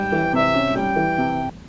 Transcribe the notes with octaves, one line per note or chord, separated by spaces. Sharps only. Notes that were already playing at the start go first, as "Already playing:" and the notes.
Already playing: G3 G5
E3
C3 E5
C#4
G3 G5
E3
C3